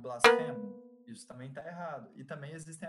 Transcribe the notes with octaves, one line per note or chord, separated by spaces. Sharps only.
A#3 B3